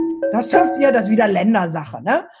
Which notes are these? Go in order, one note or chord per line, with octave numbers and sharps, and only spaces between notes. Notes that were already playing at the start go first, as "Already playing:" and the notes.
Already playing: E4
C#5
E4 C#5 F#5
C#5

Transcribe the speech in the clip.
das dürft ihr, das wieder Ländersache, ne?